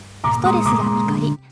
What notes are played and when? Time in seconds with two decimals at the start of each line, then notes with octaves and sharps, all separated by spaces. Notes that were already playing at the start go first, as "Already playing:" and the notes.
0.24 A#2 A#5 D6
0.44 G#3 C6 D#6
0.65 A#2 A#5 D6
0.86 G#3
1.06 D3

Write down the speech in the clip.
ストレスや怒り、